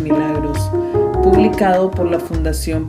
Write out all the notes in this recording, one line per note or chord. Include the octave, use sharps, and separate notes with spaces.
D#4
F4
G#4
F#4
F4
D#4
F4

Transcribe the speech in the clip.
milagros, publicado por la Fundación